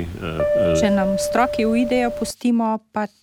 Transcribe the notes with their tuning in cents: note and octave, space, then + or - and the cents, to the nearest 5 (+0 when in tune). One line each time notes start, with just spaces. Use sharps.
D5 +10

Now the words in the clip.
Eh, če nam stroki uidejo, pustimo pa,